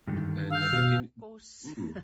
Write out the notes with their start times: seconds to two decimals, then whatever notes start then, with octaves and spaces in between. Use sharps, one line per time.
0.07 G2 D3 D#3
0.50 F5 E6 G6
0.73 B2